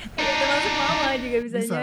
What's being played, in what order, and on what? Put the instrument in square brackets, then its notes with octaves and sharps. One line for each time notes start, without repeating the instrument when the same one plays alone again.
[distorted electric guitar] D4 D#4